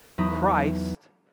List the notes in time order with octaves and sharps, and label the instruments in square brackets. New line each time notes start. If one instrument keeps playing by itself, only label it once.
[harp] E2 F#3 D#4 B5 D#6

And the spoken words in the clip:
Christ,